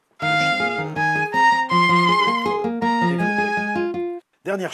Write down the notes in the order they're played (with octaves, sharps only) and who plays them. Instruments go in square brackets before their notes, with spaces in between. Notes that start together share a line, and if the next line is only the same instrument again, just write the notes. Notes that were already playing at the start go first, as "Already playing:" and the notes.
[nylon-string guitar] D#3 [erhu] F5
[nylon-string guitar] C4
G#4
D#3
[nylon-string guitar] D#3 [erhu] G#5
[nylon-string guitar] G#4
[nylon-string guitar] C4 [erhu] A#5
[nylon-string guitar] C4
[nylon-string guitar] F3 [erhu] C6
[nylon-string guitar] F3
G#4
A#3
G#4
A#3
[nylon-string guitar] A#3 [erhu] A#5
[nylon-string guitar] F3
[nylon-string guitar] G#3 [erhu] G#5
[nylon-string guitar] G#4
G#3
F4
F4